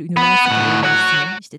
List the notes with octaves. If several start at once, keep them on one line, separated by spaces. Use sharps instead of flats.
B3
A2 F#5
C#5 F#5